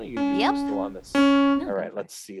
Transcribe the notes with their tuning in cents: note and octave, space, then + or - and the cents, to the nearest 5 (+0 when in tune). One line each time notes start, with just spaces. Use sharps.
C#4 +25
C#4 +5